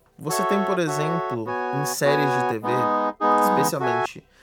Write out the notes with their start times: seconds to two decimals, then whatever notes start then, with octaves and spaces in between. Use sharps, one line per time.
0.29 F#4 A4 C#5 E5
0.87 F#4 A4 C#5 E5
1.46 B3 F#4 C#5 G#5
2.04 B3 F#4 C#5 G#5
2.63 G#3 B3 D#4 G#4
3.21 G#3 B3 D#4 G#4
3.80 F#4 A4 E5 G#5